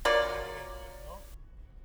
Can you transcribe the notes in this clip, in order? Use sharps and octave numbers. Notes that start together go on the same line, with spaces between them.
F#3 A#3 F4 D5